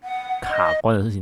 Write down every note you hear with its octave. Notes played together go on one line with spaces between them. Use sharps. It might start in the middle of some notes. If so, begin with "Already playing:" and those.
F#5
D#5